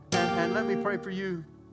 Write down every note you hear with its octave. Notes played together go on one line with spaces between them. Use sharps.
A#3 G4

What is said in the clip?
and, and let me pray for you?